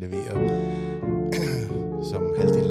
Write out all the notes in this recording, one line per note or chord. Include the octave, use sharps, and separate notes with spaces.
G4
D2 D3 F3 A3 F#4
D2 D3 F3 A3 F4
D2 D3 F3 A3 F#4
G#4
A4
C#2 C#3 F#3 A3 A#4